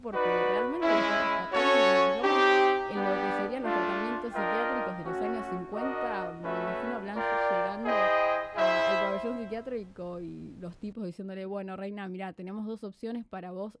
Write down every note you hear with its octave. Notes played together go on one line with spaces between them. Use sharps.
D#4 F#4 B4 D5
G#3 C#4 E4
C#4 F#4 A4 C#5
C4 D#4 G4
G3 B3 D4 G4
A3 D4 F4
D4 F4 A#4 D#5 G5
A3 C#4 F#4
D4 F#4 A#4 D#5
A3 C#4 F#4 B4 E5
F4 A#4 D5 G5
E4 G#4 C5 D#5 G5
E4 G#4 C5 E5